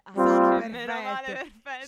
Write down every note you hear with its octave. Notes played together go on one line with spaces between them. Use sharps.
G3 C4 F4